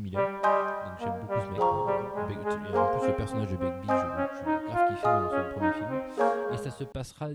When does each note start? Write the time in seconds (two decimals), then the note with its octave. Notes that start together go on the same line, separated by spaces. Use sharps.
0.15 G3
0.43 G3 D#5 G#5 C6 D#6 G6
1.01 A#3
1.29 G3
1.58 F3 G#4 C5 G5 A#5 C#6
1.86 G3
2.15 G#3
2.44 G#3
2.73 A#3 G#4 C5 F5 G#5 C6
3.02 C4
3.30 C4
3.59 C4
3.89 C4 D#5 G#5 D#6 G6
4.16 C#4
4.46 D#4
4.74 F4
5.03 F4 G#4 D#5 G#5 D#6
5.32 C#4
5.61 D#4
5.90 C4
6.18 A#3 G#4 C#5 G#5 C#6 G6
6.46 G#3